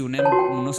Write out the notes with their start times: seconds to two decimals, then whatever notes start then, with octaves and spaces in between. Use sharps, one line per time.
0.19 C#5
0.25 A5
0.32 F#4
0.39 G5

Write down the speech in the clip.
em, unos